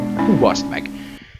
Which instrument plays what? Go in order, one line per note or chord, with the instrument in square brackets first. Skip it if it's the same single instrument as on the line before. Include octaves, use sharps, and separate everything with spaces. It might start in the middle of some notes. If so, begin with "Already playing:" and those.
Already playing: [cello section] B2 G#3 D4
[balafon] C#4 E4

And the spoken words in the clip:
hogy hú, meg,